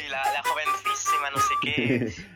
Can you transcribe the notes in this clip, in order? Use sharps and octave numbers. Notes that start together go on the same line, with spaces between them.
G#5
B5
D6
D#6
D6
D#6
D6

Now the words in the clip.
Sí, la, la jovencísima, no sé qué.